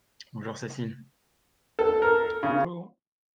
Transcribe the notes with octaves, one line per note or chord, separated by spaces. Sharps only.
A4
A#4
C#3